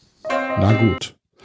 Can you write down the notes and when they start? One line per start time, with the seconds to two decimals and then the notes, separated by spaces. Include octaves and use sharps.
0.25 D#5
0.29 C4 C#5 F5
0.49 C5 D#5
0.69 C4 D#4 G4